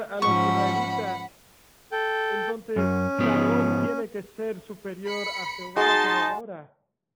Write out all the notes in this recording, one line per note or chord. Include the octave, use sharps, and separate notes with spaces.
G#2 F3 C#4 F#5 B5 C#6
A4 G5
F#2 C#4
G#2 F3 B3
B5 C#7
G#3 D#4 F#4 A5 C6 A6